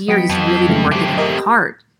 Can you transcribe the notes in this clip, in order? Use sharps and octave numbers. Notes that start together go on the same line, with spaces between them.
F#3 B3 D#5 G5 B6
F2
C#3 G#3 A3
A3 C4 G4 D6
G4 A#4 D#5